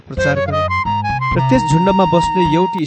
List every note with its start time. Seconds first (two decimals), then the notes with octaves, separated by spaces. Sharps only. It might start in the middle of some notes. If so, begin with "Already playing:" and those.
0.17 F#2 C5
0.35 C#5
0.47 F5
0.51 D#5
0.69 C6
0.85 G#2 A#5
1.03 G#5
1.09 C3
1.20 C6
1.31 C3
1.37 A#5
1.55 D#3
1.70 C#3
1.89 D#3
2.05 F3
2.23 D#3
2.45 F3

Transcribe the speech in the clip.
प्रचार गरे र त्यस झुण्डमा बस्ने एउटी